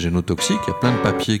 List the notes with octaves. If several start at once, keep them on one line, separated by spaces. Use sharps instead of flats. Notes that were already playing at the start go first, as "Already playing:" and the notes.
B4 D5 F5
D3 F#3 C#4 D4 F#4 G4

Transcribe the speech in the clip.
génotoxique, il y a plein de papiers